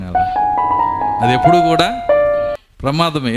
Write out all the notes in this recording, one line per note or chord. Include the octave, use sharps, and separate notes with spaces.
F#5
G#5
B5
B5
A#5
G#5
F#5
F5
D5